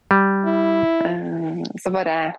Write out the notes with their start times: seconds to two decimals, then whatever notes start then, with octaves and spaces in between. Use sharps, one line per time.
0.11 G3
0.46 E4